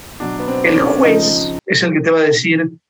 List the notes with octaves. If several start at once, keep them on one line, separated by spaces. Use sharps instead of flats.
B2 F#3 D4
B3
C4
D4
C#4
C#3 F3 D#4